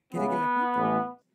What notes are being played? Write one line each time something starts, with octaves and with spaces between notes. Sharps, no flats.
C#2 C#3 E3 B3
A1 A2 E3